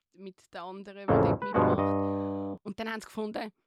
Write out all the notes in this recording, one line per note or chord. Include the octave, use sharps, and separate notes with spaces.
A1 F2 C#3 E3 A#3 A4
B4
G2 B2 F3 G#3 F#4
G2 D#5